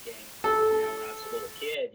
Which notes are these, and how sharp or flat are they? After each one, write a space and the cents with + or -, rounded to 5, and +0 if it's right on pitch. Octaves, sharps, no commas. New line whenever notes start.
A4 -15